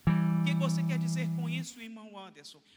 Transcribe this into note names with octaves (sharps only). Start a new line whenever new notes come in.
E3 G3